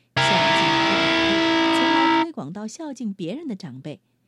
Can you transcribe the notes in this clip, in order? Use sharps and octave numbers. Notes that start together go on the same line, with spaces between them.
E4 A#4